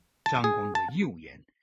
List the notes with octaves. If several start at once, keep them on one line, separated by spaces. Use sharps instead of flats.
A5
G#4
A5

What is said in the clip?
张光德右眼